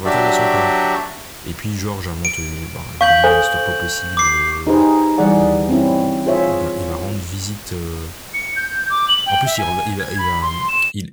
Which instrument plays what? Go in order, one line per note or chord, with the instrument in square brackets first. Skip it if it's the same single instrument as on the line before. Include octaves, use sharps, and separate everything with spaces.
[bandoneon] F#3 D4 F#4 G4 D5 E5
[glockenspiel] D7
[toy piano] F5 [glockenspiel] C#6 G6 F#7
[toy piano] A4 C5 G#5
[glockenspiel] D6 C7
[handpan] D#4 G4 G#4 B4 C5
E3 G3 G#4 D5 F#5
C4 C#4 E4
F4 G#4 C5 C#5 E5
[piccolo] C#7
G6
D6
F#7
G5
E5
G#5
G#6
B5
C6
E7